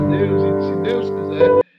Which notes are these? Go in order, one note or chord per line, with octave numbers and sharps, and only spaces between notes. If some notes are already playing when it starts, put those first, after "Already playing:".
Already playing: G2 D3
B4